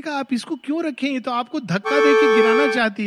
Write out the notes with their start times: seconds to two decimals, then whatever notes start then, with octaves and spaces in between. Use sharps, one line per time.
1.85 A4 G5 C#6 D6